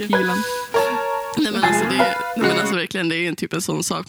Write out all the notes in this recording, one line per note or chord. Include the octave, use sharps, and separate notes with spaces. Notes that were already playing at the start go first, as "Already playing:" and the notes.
B4 G#6
A#4 C#5 A5
F1 F3 G#5 A6 C7
B4 F5
C#3 G#3 F#4